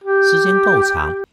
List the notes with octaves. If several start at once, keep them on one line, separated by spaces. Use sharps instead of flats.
G4